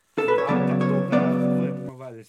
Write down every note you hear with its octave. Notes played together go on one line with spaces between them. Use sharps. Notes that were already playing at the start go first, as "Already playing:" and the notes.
A4
B4
C#5
C#3 F#3 B3 D5
C#5
C#3 F#3 B3 D5